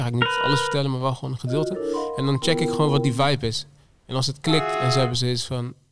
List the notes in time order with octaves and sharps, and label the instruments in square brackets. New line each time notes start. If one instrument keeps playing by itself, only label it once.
[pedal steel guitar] A#4 B4
[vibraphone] F4 F#4 D#5
D4 E4 A4 A#4 C#5
A#4 D#5 F5 F#5 B5 C6
C6
B3 E4 F4 A#4 G5
C4
[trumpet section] F4 F#4 G#4 E5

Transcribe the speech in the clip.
Ga ik niet alles vertellen, maar wel gewoon een gedeelte. En dan check ik gewoon wat die vibe is. En als het klikt en ze hebben zoiets van...